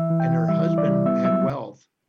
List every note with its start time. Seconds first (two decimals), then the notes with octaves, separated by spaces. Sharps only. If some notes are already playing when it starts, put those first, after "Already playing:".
Already playing: E3 E5
0.10 E3
0.20 G5
0.30 E3
0.48 G3 E5
0.67 E4
0.78 D5
0.87 G3
1.06 B3 E5
1.25 F#3 E5